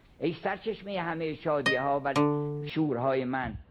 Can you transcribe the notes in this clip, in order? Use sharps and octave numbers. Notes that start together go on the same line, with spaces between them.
D#5
D3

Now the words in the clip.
ای سرچشمه همه شادی ها و شورهای من.